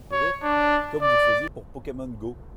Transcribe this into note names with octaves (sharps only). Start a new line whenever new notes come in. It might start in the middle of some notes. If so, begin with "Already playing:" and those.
C#5
D4
D5